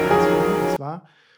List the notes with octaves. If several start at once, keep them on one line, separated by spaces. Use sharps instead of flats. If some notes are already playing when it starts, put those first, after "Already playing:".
Already playing: F2 D#3 F#3 C#4 A#4
G#4